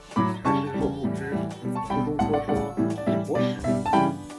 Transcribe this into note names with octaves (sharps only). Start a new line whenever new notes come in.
A2 F#3 B5 D6
C#3 G3 A5 C#6
C#3 G3
A2 E3 G3
A2 E3 G3
B2 G3
A5 C#6
B2 G3 G5 B5
A2 G3 F#5 A5
D5 F#5
A2 G3 D5 F#5
A2 E3 G3
D5
A2 E3 G3 E5
B2 G3 D5
B2 G3 E5
A5
C#3 E3 G3 G5 B5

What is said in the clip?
禅师说：“不知。”苏东坡说：“一坨屎。”